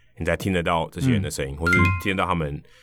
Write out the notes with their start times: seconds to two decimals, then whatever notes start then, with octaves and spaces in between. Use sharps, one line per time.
1.67 F6
1.73 C7
1.79 C6
1.85 D#7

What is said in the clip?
你才听得到这些人的声音，或是听得到他们